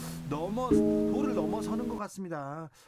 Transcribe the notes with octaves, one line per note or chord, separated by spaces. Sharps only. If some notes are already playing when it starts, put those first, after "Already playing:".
Already playing: E3 B3
A3 D#4 G#4